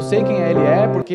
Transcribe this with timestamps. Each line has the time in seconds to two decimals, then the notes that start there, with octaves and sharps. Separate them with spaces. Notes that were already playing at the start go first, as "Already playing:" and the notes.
Already playing: C3
0.16 G3 C4
0.55 C3